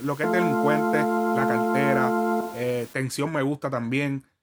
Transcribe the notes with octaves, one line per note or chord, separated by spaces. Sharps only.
A3 F4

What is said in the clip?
Lo que es delincuente, la cartera, eh, tensión me gusta también.